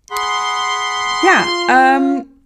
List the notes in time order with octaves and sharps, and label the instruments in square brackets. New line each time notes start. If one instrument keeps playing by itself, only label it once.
[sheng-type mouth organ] G#4 F#5 B5 [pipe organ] C6
[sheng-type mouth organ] F4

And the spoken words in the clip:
Ja, ähm,